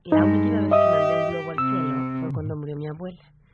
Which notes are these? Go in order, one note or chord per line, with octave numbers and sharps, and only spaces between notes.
G2 G#3 D#4
G4 D#5 E5 D#6
C3 E6